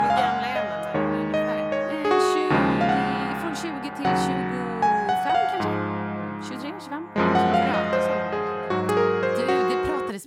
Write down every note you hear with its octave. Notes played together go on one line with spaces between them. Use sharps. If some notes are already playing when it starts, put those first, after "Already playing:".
Already playing: F#2 C#3 G#3 G#5
F5
F#5
D#5
D#2 D#3 G#3 C#5
D#5
C#5
G#4
F#4
D#2 C#3 F3 G#3
F5
F#5
D#2 C#3 F#3 F#5
G#5
F#5
F#5
F5
G#2 F3 G#3
F#2 F3 G#3
F#5
F5
D#5
C5
G#4
G#2 F#3 F#4
G#4
A#4
C5
F#4